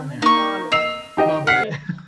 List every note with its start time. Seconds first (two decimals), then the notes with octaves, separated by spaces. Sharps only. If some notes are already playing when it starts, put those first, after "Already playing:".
0.22 A#3 D#4 C#6
0.72 D#5 E6 C7 F7
1.17 D#4 G4 D#5
1.47 F#5 F6 B6 C7